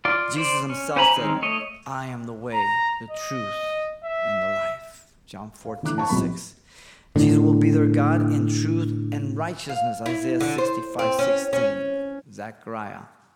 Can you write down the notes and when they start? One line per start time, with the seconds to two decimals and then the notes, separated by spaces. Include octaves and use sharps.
0.05 F4 D5
0.37 C5 D5
0.70 C#4
0.96 C#4 C5 G#5 A#5 B5
1.16 D#3 G#3 C4 C#4 D#4
1.42 A3 C#5 D#5
2.54 A#5
3.11 D#5
4.04 E5
5.65 F5
5.83 D3 E3 A3 D6 F#6
5.96 F5 A5 C#6
6.09 B1 A2 C3 F3 B3 B5
7.16 A2 D3
9.69 F5
10.06 E4
10.40 D3
10.58 C5
10.99 C4
11.19 C#4
11.53 C#4